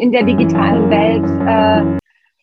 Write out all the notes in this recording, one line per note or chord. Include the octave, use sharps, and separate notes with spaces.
F#2
E3
F#2
A#3
E3
F#2
F#2
F#2
F#2
E3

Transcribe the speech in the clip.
in der digitalen Welt äh,